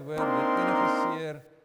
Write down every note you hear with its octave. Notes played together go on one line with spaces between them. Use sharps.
A#3 C4 D4 D#4 A#4 C6